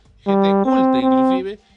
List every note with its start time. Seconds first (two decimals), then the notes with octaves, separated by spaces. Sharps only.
0.27 G3
0.65 C4
1.02 C4